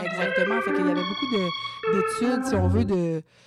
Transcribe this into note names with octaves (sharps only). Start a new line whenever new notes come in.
E5
C5
G4
D4
C#6
A4
C4
F#2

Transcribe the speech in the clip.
ouais. exactement. Fait qu'il y avait beaucoup de d'études, si on veut, de